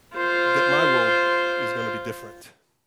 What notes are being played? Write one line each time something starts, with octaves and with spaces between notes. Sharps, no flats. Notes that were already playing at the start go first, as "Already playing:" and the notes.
F4 C5